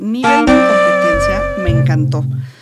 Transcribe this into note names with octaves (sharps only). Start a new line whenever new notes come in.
A#3 A5
F#3 C4 D5
F#1
A2 C3